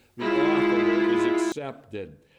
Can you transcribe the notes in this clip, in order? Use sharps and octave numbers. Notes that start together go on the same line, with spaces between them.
G#3 E4 F4